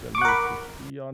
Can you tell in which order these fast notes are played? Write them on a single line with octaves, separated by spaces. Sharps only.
D6 C#6 F#5 A#4 B5